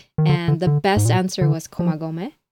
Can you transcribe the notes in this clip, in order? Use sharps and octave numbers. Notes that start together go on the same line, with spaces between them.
D#3
D3
D3
D3
G#2
A#2
D3
F3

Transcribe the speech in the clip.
And the best answer was Komagome